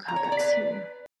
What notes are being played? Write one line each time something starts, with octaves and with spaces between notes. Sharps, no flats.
A#5
C#5
A#5
D5
B4